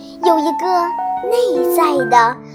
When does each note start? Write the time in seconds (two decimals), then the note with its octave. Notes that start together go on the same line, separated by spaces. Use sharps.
0.23 A5
0.62 A#5
0.99 F#5
1.23 B4
1.55 F4
2.00 G6